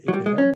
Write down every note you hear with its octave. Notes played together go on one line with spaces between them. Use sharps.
F#3
G3
G#3
C#4